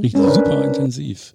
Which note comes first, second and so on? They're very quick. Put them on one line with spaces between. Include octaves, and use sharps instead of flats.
C#4 A#4 B4 D4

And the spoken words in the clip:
riecht Ja, super intensiv.